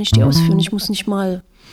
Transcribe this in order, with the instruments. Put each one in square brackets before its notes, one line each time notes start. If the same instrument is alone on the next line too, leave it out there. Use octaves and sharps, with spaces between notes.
[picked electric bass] A2
C#3
E3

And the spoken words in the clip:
ich die ausführen. Ich muss nicht mal